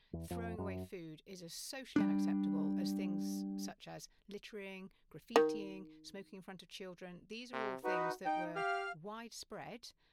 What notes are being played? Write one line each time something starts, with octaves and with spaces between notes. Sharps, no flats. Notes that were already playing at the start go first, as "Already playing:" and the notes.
E2
F2
F#2
G3 A#3 D4
D#3
C3
D#4 F#4 B4
D#4 G5
G4 F5 F6